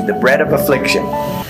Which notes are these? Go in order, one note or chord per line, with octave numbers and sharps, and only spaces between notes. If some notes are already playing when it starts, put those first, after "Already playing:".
Already playing: A3 F#5
F#5
F#3
E5
C#2
D5
C#3 B5
B5
A3
A5
F#3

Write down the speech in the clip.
the bread of affliction.